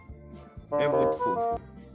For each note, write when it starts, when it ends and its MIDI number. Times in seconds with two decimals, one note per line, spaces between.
0.72 0.88 50
0.92 1.11 39
1.20 1.31 71
1.36 1.54 58